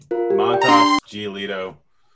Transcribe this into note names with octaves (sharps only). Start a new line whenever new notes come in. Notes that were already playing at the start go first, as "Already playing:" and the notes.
F4 A#4
G4
D5 G5
A#5
D4 C6